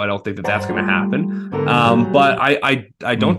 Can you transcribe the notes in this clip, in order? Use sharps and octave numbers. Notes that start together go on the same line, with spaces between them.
G2 C5 D5 F#5 A#5
G3 A3 F4
G#2 D3 B3 A4 A#4
A#2 F#3 G3